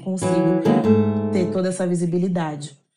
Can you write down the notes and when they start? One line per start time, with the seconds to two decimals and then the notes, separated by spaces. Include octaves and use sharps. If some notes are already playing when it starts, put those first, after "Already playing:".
0.22 E3 F#3
0.65 D3 D#3 F#3 G#3 A#3 B3
0.84 G#2 A3